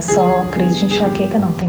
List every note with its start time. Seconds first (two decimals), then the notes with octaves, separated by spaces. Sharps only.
0.08 D2 D3 F3 G#4
0.56 D3 G3 B3 D4
0.91 G#4
1.02 G#2 F3 B3 G4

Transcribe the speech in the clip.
só crise de enxaqueca, não, tem